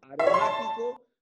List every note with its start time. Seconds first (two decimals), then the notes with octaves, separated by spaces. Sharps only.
0.19 E5
0.27 C#5
0.34 C6
0.41 A5